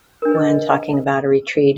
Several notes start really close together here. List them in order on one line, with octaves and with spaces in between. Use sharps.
A#4 D4 G#4 B4 D#5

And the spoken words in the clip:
when talking about a retreat.